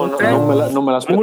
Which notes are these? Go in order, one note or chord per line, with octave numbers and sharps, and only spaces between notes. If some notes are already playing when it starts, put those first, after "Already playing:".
Already playing: B3 C#4
A#2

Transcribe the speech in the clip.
Ma proprio non, me la, non me l'aspettavo.